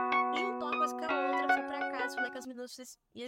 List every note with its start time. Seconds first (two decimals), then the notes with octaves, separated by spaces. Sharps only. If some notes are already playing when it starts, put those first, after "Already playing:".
Already playing: B3 F#4
0.12 C#6
0.36 C#6
0.72 D#6
1.09 C#4 F#4
1.33 B5
1.49 F#5
1.57 G#5
1.81 F#5
1.99 B4
2.17 F#5